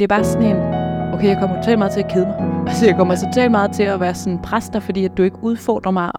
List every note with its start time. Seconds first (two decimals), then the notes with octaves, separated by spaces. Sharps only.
0.17 E2 B2 F#3 A3 C#5
0.44 D#5
0.61 G#5
0.72 F#5
1.00 F#5
1.28 F#5
1.56 E5
1.83 D#5
2.11 E5
2.38 F#2 E3 B3 G#5
2.66 F#5
2.90 F#5
2.94 G#5
3.22 F#5